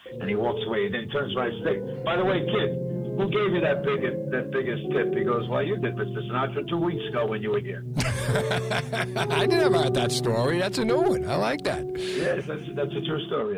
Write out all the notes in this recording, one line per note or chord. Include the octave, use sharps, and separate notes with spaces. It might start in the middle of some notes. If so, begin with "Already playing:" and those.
C5
A#2 B4
A4
G3 G#4
A4
A#2
G3
A#2
G3
A#2 A#4
G3 B4
C3 C5
F3 G#3 C5
C3 C5
F3 G#3 C5
C3
F3 G#3
C3
F3 G#3
C#3 C#5
E3 G#3
C#3 C5
E3 G#3
C#3
E3 G#3
C#3 F#4
E3 G#3 G4
B2
G3
B2 F4
G3
B2
G3
B2 E4
G3
A4
B2 G#4
F#3
B2
F#3
B2
F#3
B2 A4
F#3
B2
F#3
B2 G#4
G4
F#3
F#4
B2 G4
F#3
B2
F#3
C#3
F#3
C#3 F#4
F#3
C#3
F#3
C#3 F#4
F#3
C3
E3 G3
C3 F4
E3 G3 E4
C3